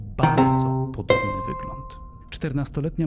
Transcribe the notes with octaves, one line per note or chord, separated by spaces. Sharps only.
D#3
C3
C5